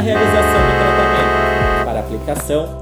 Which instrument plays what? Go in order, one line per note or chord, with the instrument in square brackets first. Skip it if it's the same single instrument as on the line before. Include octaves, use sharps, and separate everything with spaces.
[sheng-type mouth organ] A3 F#4 G#4 C5 D#5 E5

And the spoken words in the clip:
realização do tratamento. Para aplicação,